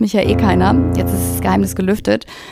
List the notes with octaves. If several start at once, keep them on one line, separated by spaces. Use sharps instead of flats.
A#1 F2